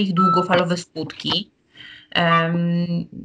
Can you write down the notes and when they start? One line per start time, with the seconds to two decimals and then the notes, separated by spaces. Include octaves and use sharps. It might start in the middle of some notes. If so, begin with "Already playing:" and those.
0.17 E6
2.30 D6